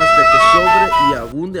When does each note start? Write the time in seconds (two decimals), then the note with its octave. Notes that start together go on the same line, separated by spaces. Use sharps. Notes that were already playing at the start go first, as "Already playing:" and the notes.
Already playing: E5
0.14 E6
0.30 D#6
0.39 C#6
0.66 A5
0.92 B5